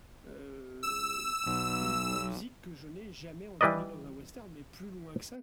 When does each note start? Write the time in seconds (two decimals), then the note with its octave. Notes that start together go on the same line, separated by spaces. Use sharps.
0.83 E6
1.46 B1
3.61 E3 G3 B4 D5 D#5